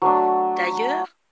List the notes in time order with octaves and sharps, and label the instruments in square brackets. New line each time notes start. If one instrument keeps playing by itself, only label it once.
[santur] F#3 A3 D4